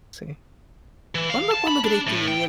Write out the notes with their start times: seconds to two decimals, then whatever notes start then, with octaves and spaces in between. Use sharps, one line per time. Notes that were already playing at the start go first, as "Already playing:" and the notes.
1.15 E3
1.30 F5
1.51 A5
1.68 B5
1.84 D4
2.08 A2
2.28 G5